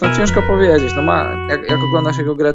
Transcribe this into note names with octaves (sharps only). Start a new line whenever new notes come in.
B2 E4 A#4 G#5
F2 A#4 B4
F#4
C3 B5